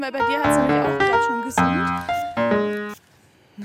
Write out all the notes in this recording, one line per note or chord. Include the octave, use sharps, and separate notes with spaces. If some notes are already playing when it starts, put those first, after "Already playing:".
A#4
D2
D3
C#3
G4
A#4
F2
F5
A#2
G#3